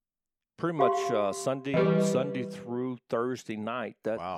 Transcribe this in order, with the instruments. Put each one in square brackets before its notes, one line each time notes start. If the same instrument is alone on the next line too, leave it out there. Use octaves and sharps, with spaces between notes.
[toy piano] G4 F5 C6
[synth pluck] E3 G3 [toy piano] G4 B4 D#5